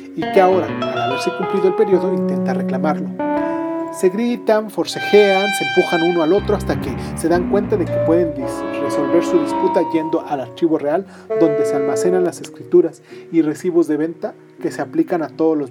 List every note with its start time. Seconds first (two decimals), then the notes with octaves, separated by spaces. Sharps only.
0.22 A#3
0.36 D4
0.52 A2
0.68 B2
0.82 E5
0.97 F5
1.11 B4
1.43 G#4
1.93 F#3
3.19 D4
3.36 E4
4.91 G5
6.38 C2
6.71 E2 G2 C#3
6.86 D2
7.35 B1 B3
7.63 A#1
7.87 D4
8.39 G#2 C#4 E4 C#5
9.48 A#5
11.30 A3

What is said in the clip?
y que ahora, al haberse cumplido el periodo, intenta reclamarlo se gritan, forcejean, se empujan uno al otro hasta que se dan cuenta de que pueden resolver su disputa yendo al archivo real donde se almacenan las escrituras y recibos de venta que se aplican a todos los